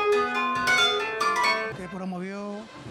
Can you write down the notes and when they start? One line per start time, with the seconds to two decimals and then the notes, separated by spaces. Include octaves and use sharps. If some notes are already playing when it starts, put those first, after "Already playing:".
Already playing: G#4
0.12 B3
0.35 F4
0.55 B3
0.67 F#5
0.77 G#4 F5
1.00 A3
1.21 F4 D6
1.36 B5
1.43 A3 C#6